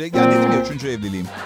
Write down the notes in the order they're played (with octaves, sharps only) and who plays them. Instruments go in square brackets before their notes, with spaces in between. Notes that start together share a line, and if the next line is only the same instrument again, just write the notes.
[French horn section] A#2 [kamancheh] C4